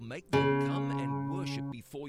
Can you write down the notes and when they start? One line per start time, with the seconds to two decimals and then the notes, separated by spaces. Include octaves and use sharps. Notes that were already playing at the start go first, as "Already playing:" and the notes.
0.33 C#3